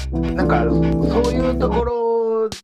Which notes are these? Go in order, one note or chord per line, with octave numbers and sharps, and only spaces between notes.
E3 B3 E4
E3 A3 D4 F4
C3 E3 A3 D4
D3 G#3 B3 D4
E3 B3 E4
F3 G#3 D4 F4